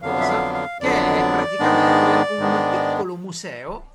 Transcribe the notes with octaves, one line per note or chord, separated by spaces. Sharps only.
F2 D3 F#3 B3 D4 F5
E5
F5
F5
F2 D3 F#3 B3 D4 D5
G#2 D#3 G#3 B3 D4
G#2 D#3 G#3 B3 D4